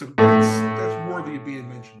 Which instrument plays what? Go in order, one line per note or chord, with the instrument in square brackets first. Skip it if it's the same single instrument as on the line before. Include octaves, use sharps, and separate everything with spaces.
[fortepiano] A2 A3